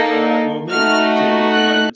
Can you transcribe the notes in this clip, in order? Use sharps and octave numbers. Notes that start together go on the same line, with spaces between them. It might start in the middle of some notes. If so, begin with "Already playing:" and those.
Already playing: A#3 D#4 A4
A3 D#4 F#4 F6
F#6